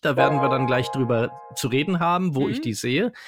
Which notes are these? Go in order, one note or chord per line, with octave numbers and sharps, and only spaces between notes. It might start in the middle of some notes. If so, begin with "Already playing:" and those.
A#4 C5 D#5 F5 G#5 C6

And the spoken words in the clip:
Da werden wir dann gleich drüber zu reden haben, wo mhm. ich die sehe.